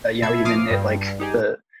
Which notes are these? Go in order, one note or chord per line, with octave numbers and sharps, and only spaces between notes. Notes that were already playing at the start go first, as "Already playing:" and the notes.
B2 E5 A5 B5 G#6
F3 D6 D#6 F6 C7
G2 G3
D#4 G4 G#4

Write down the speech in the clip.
Uh, you know, even at like the